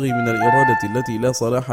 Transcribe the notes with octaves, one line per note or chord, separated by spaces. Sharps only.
F5
A5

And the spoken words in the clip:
من الإرادة التي لا صلاح